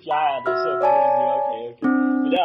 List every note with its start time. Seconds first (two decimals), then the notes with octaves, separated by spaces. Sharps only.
0.11 B5
0.46 F#4 E5 E6 F6
0.81 C#5 D5 G#5 A5
1.82 C4 D4